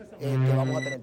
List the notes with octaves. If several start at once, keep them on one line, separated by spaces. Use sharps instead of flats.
C3
B6